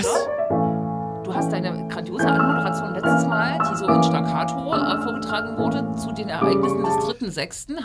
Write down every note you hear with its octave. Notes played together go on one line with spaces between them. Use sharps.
A#4
C#5
D5
E5
A2 E3 A3 C#4 F5
E3 A3 C#4 G5
E3 A3 C#4 G6
F6
E6
F6
E3 A#3 C#4 F6
F6
E6
E3 A#3 C#4 D6
D3 A3 C#4 E6
F6
E6
F6
F6
A2 E3 A#3 C#4
C#3 G3 C#4 D6
C#6
A5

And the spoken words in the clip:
oder? Du hast deine grandiose Anmoderation letztes Mal, die so in Staccato äh, vorgetragen wurde, zu den Ereignissen des 3.6.,